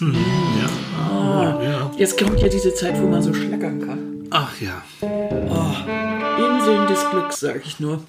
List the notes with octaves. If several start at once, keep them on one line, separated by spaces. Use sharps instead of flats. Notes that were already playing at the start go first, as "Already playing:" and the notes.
C2 D3 E3 C4 B5
D4
B4
D3 G#3 D4 A4
G#3
D#2 C3
G2 C#3
A3
D4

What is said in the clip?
Mm. Ja, Ah. ja. Jetzt kommt ja diese Zeit, wo man so schlackern kann. Ach ja. Oh, Inseln des Glücks, sage ich nur.